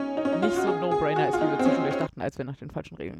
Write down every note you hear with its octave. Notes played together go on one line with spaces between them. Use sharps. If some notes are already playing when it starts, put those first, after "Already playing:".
Already playing: C#4 D#4
D#4
C#4
D#4
F4
F#4
G#4
G#4
F#4
F4
D#4
C4
C#4
C#4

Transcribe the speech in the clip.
nicht so ein No-Brainer ist, wie wir zwischendurch dachten, als wir nach den falschen Regeln